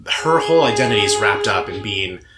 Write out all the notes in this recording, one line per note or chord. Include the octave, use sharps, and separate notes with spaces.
G#4